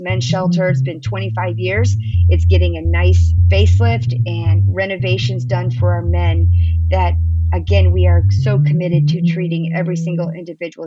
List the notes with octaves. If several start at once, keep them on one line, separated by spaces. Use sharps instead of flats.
A2
B2
E3
F3
E3
C3
A2
G2
A2
F2
E2
F2
E2
E2
F2
E2
F2
F2
G2
B2
B2
A2
G2
B2
A2
B2
B2
B2
G2
A2
E2
G2
F2
E2
F2
F2
G2
C3
D3
E3
D3
E3
F3
E3